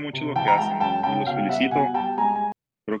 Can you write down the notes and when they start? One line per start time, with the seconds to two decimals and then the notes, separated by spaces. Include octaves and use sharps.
0.13 C3
0.35 E3 G5 A5
0.48 A#5
0.58 G#3 G5 A5
0.80 F#2 G5 A5
1.03 C#3 G5 A5
1.26 B2 F5 G5
1.49 G3 E5 F#5
1.71 B2 F#5 G#5
1.94 G3 G5 A5
2.17 G#3 G#5 A#5
2.35 G#5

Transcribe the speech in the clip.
mucho lo que hacen y, y los felicito. Creo